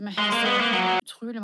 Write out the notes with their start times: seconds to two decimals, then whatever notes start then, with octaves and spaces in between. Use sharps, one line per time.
0.18 G#3
0.32 A#3
0.46 B3
0.60 A#3
0.73 F#3